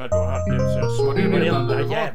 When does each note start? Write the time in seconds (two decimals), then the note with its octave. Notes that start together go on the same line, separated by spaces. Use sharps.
0.12 F2 D#5
0.35 D#5
0.47 C3 G3
0.59 C5
0.81 A#2 A#4
0.99 G#4
1.16 F3 G#3 G4
1.34 F4
1.51 A#2 F4
1.69 G#4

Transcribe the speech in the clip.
jag då hade. Så jag såg var det redan när du var